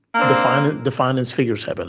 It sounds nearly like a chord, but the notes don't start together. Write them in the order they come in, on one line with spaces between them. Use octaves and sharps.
A#3 D4 C4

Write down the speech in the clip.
de finance, de finance figures hebben.